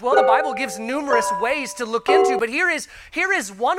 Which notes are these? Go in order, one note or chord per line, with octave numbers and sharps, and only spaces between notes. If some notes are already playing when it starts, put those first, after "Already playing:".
A4 C5 G5
D5 B5
G4 A#4 F#5 C6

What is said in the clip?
Well, the Bible gives numerous ways to look into, but here is, here is one